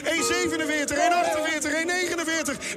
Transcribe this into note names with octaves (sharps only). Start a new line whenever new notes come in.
G#4 A#4
E4 G4 C5 F5
C5 G5 G#5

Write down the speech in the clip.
1,48, 1,49.